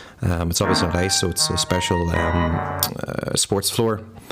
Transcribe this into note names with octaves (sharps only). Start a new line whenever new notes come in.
D#3 A3 A#3 C4 D4
G5
D#3
A#5
F2 G#3 B5 A#6
F#2 D3